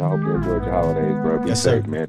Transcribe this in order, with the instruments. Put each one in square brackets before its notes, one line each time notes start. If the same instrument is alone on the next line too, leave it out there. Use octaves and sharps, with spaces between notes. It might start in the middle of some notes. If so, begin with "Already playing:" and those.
Already playing: [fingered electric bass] D#3
[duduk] G4
[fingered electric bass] G#3
[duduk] G#4
[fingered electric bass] A#1 [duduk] F4
[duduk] E4
[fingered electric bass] G#2 [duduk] B3
[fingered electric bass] D#3
G#3
A#3
G#2
G#2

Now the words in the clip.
I hope you enjoyed your holidays, bro. Be Yes, safe, sir. man.